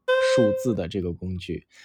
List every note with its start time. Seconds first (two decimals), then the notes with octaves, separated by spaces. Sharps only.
0.09 C5